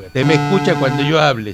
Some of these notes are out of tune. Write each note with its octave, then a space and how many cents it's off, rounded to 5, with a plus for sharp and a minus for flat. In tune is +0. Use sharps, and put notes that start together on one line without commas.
D3 -20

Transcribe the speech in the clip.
que usted me escucha cuando yo hable.